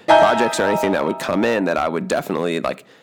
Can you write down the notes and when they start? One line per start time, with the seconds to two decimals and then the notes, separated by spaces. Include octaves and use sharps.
0.08 D#5 E5 G#5 A#5 G6